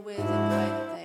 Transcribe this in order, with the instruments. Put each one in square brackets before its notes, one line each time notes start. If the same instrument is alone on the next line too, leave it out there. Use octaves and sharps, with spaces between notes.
[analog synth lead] G#2 [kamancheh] D4 E4 [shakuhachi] F#4
[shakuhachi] C5